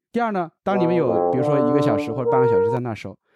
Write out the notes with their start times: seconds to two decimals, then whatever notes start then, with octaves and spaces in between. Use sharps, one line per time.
0.71 B2
1.06 F2
1.36 D3
2.25 A#4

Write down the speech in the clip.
第二呢，当你们有比如说一个小时或者半个小时在那儿时候，